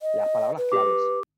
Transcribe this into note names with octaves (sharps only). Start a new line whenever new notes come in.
D#5
B4
G4 D6